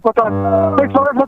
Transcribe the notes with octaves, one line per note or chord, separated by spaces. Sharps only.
G2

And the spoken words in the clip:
potable. Es eso